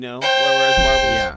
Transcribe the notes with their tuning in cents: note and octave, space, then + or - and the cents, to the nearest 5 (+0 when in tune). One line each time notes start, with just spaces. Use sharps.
C5 +25 G5 +0